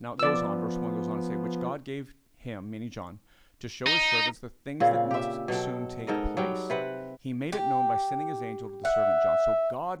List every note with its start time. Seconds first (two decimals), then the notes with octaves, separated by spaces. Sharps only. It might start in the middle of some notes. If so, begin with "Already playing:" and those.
0.19 F3 B3 D5 E6
3.86 D#4
4.80 A#2 C#3 C4
5.11 G4 E5
5.48 B2 F#3 A4 G5
6.07 G#2 A4 A#4 D#5
6.37 F#3 G3 G5
6.70 C3 B4 F#5
7.52 G4
8.85 E5 F#5